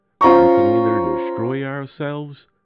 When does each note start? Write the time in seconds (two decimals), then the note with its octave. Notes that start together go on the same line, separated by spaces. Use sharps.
0.21 C#4 F4 C5 A#5 C#6